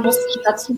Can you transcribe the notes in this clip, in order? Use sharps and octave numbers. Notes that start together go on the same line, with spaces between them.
B4